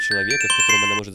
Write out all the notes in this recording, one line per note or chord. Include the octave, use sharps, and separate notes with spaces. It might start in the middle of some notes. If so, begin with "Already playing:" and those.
Already playing: A6
G6
G6 D7
E7
C6 G7
E7
C6 C7